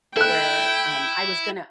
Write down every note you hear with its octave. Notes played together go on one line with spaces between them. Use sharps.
E4 A4 G5 F#6